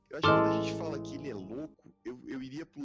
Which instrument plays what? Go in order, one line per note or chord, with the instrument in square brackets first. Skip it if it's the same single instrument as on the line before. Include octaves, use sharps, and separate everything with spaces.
[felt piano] A1 E3 [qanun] G#3 A4 [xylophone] C6 D6 F6